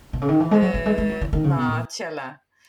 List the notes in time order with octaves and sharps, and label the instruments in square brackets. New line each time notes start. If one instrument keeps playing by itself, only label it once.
[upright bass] B2
C#3
D#3
E3
G#3
F#3
F#3
G#3
G#3
F#3
E3
D#3
C#3
B2
A#2